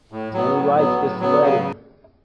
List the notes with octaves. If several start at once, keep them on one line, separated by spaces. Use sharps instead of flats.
A2
F#3 B3
A2
F#3 B3
A2
F#3 B3
C#3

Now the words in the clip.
And he writes this letter.